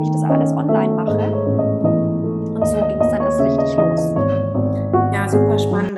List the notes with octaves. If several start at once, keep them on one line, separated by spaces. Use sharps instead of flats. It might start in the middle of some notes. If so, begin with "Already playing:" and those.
Already playing: D#3 A3
C#4 D#5
A3 E5
G#2 D#5
C#5
A1
D#5
E3 D#5
A3
D#2 D#5
D#5
D#2 D#5
C#5
C#3 E5
D#5
E3 D#5
D#5
G#1 C#5
G#1
G#1 F#4
G#1 G#4
F#3